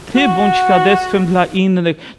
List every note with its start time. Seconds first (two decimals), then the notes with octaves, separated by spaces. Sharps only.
0.15 F#4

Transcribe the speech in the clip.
Ty bądź świadectwem dla innych.